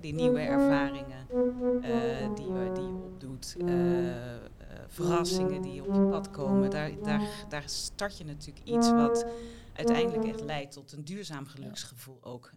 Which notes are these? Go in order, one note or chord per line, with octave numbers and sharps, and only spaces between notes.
B3
C#4
B3
B3
A#3
G#3
F#3
F3
F3
F#3
G3
G3
G#3
A#3
A#3
A3